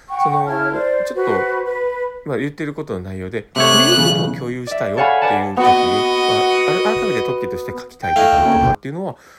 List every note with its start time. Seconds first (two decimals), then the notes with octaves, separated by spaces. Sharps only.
0.09 F#5 G5 C#6
0.47 E4 C#5 A5 F6
0.72 C5 D5
1.15 F#4 B4 C5
1.65 B4
3.56 C3 A3 C#5 F#6
3.98 B1 E2 C#3
4.67 D5 E5
4.97 A4 C#5 F5 F#5 G#5 B5
5.21 B4 D5 F#5 G#5 A5 B5
5.57 B3 F#4 D#5
8.03 G5
8.16 A3 E4 D#5 F5
8.33 D2
8.45 A#3 C#4
8.61 A1 B2 D3